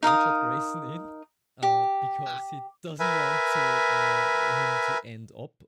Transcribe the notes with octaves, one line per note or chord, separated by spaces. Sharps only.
D#4 A#4 F5 D#6
G4
A#4 B4 E5 G#5